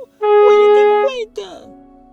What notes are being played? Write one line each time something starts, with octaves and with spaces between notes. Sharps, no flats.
G#4